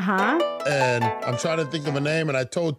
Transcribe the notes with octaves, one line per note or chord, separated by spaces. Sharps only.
E3 B3 C5
D5
E5
G5
A5
B2 A3 A5
E5
D5
C5
C3 E3 B3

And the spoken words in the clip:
huh. and I'm trying to think of a name. And I told